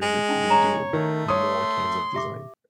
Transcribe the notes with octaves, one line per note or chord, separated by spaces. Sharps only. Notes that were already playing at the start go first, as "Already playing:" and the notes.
G#3
C#4 D#4
C#5 A#5
D#3 A3
C#5 C6 D#6
G4 E5 D6